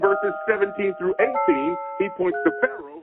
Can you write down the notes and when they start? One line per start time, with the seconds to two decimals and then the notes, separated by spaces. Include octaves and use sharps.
0.01 D#5 E5 G5 D#6 F6
1.18 C5 D5 F5 F#5 D6
1.34 C#5 A5 E6 C7
2.30 G#4 F5 F#6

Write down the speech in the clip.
verses 17 through 18, he points to Pharaoh,